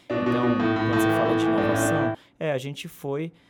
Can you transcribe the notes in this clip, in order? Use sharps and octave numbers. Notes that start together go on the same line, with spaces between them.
B2 D4
B2
B2
A2
A2
A2
E3
A2
E3
A2 D4
A2 C#4
D4
E3 E4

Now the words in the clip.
Então, quando você fala de inovação, é, a gente foi